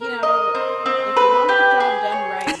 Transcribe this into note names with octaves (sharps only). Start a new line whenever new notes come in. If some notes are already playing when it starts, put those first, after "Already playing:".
Already playing: A#4
D#5
C4
C4
B4
G4
G#4
C#5